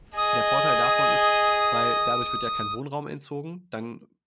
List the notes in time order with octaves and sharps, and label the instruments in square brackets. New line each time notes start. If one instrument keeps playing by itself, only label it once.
[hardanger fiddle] G#4 D#5 [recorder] D#6